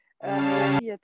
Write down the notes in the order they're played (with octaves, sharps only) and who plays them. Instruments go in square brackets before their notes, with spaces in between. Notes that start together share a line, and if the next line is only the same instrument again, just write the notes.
[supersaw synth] C#3 G3 C#4 F5 A5